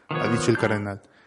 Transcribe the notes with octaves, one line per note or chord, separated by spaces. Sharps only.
D#3 F3 B3 C#5
G3 D4 G6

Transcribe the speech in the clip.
ha dicho el cardenal.